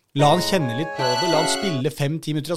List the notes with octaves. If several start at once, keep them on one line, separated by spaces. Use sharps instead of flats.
A2 G#3 F#5 A#5
C#5 G#5
D5 E5 G5 A5 C6 F#6
C#4 F#4 G#4 F5 F#5 C#6